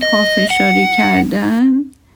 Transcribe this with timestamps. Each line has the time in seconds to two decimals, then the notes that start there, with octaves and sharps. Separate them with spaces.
0.02 D#5
0.50 F#5